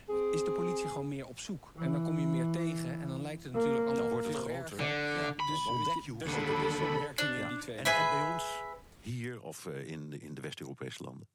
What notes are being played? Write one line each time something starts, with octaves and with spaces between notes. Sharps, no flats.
C4 G#4
E3
A#3
D3
B5
D#2 D3 A4 B5
D4
G#4 B4 E5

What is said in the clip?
is de politie gewoon meer op zoek. En dan kom je meer tegen en dan lijkt het natuurlijk allemaal dan wordt het veel groter. erger. Ja, dus dan ontdek je hoe er groot zit een het is. wisselwerking in die twee. En, en bij ons hier of uh, in de, in de West-Europese landen?